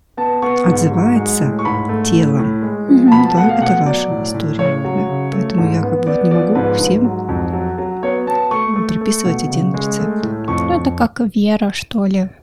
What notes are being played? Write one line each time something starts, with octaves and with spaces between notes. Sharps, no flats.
B3 A5
B3 C#6
G#2
F#3
G#3
A2
C#6
G#2 B5
A3
A2
A2
G#3
F3
A5
B2 B5
A5
A3 F#5
F5
B2 F#5
F#3 D5
A2
A2
C#3 C#5
F#3
C#3
A3
G#2
B3
B3 D5
F3 D5
G#2 B4
G#2
F#3
F2
F#3
F#3
B3 C#5
B3 A5
A3 C#6
A3
A3
B2
C#3
G#3
A3
A2
F2 C#6
F2